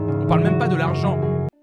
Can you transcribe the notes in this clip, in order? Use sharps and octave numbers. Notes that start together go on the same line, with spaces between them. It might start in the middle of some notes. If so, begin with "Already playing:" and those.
Already playing: E2 G#2 G#4
C#3
E3
F#3 F#4
F#3
F#2
F#3 G#4
F#3 G#4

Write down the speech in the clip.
On parle même pas de l'argent